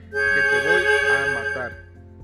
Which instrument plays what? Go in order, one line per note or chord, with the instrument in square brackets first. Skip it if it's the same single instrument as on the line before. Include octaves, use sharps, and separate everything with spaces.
[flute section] G#4 C#5 G6